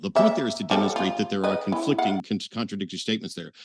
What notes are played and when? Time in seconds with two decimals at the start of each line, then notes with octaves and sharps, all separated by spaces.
0.16 A#3 E5
0.70 F3 G3 A4
0.96 F4
1.44 B4 D#5
1.72 E4
1.98 F5 F#5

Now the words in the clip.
The point there is to demonstrate that there are conflicting, con- contradictory statements there.